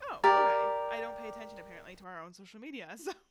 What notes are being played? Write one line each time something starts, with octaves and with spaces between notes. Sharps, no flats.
G4 A#4 D5